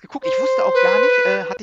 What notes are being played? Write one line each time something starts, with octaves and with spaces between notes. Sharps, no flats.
C5
B4